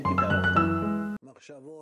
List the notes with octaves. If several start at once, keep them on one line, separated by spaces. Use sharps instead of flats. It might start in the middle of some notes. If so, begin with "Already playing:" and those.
F#2 C6
E6
F#2 F#6
F#6
E3 E6
G#3